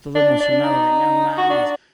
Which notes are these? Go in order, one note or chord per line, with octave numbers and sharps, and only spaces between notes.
D4
D4
D#4
F#4
D4